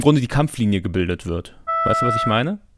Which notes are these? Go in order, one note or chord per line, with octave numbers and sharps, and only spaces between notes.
E5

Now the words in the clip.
Grunde die Kampflinie gebildet wird. Weißt du, was ich meine?